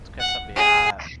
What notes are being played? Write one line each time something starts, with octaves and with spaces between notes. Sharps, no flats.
F#5
G#4